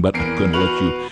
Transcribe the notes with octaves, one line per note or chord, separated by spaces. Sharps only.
E2 A#4 C7 D7
F#4 B4 C#6 F7 F#7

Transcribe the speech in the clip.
but I'm going to let you